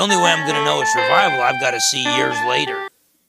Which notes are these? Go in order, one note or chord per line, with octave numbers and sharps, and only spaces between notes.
A5
C#4
A3
A5
C5
G5
D4
A5
G4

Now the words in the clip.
only way I'm going to know it's revival, I've got to see years later